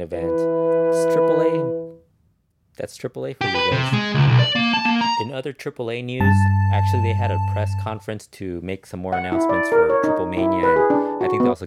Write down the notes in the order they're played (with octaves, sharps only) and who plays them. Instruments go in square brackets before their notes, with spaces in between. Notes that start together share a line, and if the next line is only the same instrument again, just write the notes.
[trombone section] E3 B4
[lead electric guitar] G4
B4
C3
G#3
C#2
B1
D5
A#3
A5
A#3
A#5
[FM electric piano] G2 A5
[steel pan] F#5
E4
D5
A#4
C#5
D#4
E4
B4
G#4
D4
F#4
B3